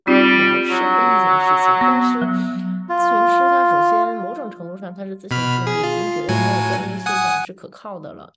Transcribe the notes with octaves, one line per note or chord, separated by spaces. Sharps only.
G3 C4 D#4 F4
F#3
B3
F#3
F4
B2 B5 F6
G#4
F4
A2 F#3 G#5
F#5 G#5 D#6